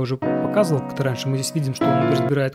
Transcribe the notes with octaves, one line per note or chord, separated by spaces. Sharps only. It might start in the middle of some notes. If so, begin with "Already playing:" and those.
C#3 F#3 B3 D#4
A#2 F3 A#3 E4
F4